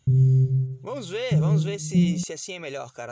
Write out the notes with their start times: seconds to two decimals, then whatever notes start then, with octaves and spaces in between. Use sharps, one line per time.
0.07 C3
1.31 D#3
1.94 F3